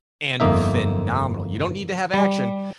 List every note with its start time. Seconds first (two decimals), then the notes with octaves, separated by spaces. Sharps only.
0.40 G1 F2 A#3 D#4 E5
2.14 G3